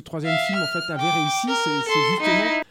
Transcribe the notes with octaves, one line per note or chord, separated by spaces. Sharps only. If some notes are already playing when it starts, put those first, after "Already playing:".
E5 F5
F6
G5 D6
A#4
A4 C6
D#4 E4